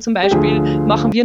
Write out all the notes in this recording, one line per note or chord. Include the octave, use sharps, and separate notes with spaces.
G4
D2 D3 F3 G#4